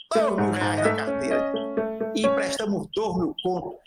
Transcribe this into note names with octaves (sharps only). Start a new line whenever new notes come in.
A3
G#2
G#2
D#5
A3 E5
C#4
C#4 D#5
A3
A3
A3
C#4 C#5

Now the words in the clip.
2 mil reais na carteira e emprestamos dois mil contos.